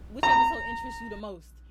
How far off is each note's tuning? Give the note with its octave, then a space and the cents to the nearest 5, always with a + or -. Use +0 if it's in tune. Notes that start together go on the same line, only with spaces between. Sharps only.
A#5 -25